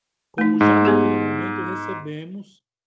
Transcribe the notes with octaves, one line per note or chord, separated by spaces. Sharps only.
A3 D#4
G#2
B3 G4 G#4